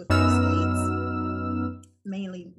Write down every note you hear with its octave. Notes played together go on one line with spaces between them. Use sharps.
F#2 B3 D#4 E6 F6